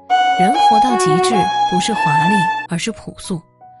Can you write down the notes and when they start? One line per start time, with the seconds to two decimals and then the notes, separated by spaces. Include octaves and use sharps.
0.10 F#5
0.56 G#5
0.91 F#4
1.34 G#5
1.95 A5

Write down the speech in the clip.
人活到极致，不是华丽，而是朴素。”